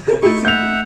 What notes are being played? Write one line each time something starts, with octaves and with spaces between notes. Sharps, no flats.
A3 D#4 E4 C#6
E5 F#5 G6 F7